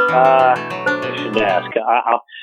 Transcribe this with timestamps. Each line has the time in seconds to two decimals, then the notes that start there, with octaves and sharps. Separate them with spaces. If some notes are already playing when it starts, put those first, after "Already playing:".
Already playing: B3 D4 B4
0.08 E3
0.24 E3
0.39 B2
0.56 A3
0.70 F#3
0.86 D4 C5
1.02 B2
1.17 D4
1.33 B3
1.49 G3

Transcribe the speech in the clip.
uh, I should ask. I,